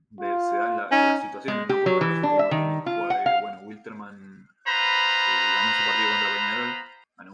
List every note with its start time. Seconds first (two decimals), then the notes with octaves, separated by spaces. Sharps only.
0.20 F4
0.91 C#4 D#4
1.48 G#3
1.69 G4
1.86 F#3
2.01 E3
2.23 D4
2.39 E5
2.51 D#3
2.86 F4
3.10 F#5
3.26 F5
4.67 B3 F4 B4 C5 A#5 B5